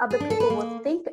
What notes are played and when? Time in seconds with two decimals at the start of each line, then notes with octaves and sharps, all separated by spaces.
0.11 G#4
0.20 D4
0.30 A4
0.40 B4
0.50 A#3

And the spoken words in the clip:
other people will think